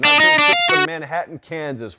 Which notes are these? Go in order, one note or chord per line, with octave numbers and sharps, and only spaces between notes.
D4
D#4
D4
F5
F#4